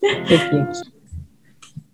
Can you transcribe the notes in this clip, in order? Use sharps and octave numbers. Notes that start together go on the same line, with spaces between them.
C3 F3 G#3
G#1 F4
G2 E3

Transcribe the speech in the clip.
きよき。